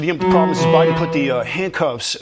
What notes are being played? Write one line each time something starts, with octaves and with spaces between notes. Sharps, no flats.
F#3
E3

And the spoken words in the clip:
the end. The problem is, is Biden put the uh, handcuffs.